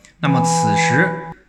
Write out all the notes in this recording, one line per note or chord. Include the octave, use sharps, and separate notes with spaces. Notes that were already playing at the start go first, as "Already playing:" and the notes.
E3